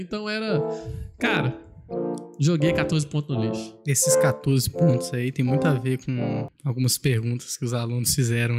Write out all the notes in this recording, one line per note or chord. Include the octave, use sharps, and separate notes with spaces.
E3 A#3 E4 A4
E2 E3 A3 D4 A4
D3 F3 A#3
D3 A3 E4 G4 C5
A2 F3 A3
D3 A3 D4 A4 C5
F3 C4 F4 A4 C5
F2 D3 G3 C4 G4
F2 D3 G3